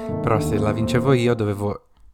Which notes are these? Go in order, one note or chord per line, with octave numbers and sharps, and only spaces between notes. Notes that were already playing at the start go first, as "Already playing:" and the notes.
Already playing: A3 A#3
D#3
D3
D#2
D#2 C4
D#2
A#2
A#2